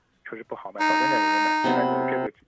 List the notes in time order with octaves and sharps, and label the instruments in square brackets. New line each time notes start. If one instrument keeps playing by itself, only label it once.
[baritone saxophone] D#4
[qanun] C3 F#3 B3